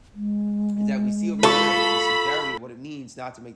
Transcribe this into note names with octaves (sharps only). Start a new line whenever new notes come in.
G#3
F4 A4 B5 C#6